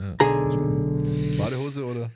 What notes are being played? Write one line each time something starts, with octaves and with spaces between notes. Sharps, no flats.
B1 D3 G#4 A#5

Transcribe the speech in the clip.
Ja. Badehose oder?